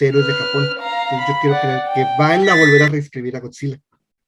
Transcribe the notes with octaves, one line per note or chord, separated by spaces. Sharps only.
B4 F6
F5 A#5
B5
D5 F#5
G5
A6 B6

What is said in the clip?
héroes de Japón. Entonces yo quiero creer que van a volver a reescribir a Godzilla